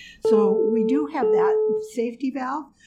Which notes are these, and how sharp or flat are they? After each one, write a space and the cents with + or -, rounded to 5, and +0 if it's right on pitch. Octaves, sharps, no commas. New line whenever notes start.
A4 +5
A4 -35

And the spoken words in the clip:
So we do have that safety valve.